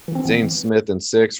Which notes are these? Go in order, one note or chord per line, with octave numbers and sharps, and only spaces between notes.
E3
C4
E3 B3
E3